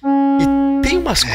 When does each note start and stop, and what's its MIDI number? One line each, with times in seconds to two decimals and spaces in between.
0.04 1.07 61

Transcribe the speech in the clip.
E tem umas É.